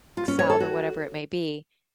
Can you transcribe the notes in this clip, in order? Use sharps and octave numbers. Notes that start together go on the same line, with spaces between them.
F4
C#4
C#5
A4
F#4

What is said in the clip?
salve or whatever it may be,